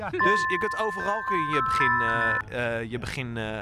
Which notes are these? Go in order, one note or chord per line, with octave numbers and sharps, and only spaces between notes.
C6 A6
C6
C6
G6
C6
E6
B5 A6
F#6
A6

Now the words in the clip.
Dus je kunt overal kun je je begin, eh, je begin